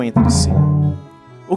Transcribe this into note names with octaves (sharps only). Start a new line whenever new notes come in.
C#3 A3 B3
E2 A#3 C4
F3 G3
F#2 D3